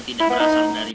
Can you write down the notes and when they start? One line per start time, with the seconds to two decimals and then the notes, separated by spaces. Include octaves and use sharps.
0.20 E4
0.30 B3
0.40 D#4